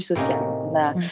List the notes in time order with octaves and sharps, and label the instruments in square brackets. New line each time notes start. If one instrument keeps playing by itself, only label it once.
[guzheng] A2 C3 A#3 C#4 D#4